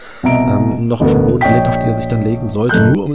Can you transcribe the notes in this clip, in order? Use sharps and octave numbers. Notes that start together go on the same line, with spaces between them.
C2 B2 D#5 E5 A#5 D7
A1 D2 B3 A#4
A#1 C#5 D#5 G5 B6
F#1 A3 F#6 G6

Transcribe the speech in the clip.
ähm, noch auf den Boden gelegt, auf die er sich dann legen sollte, nur um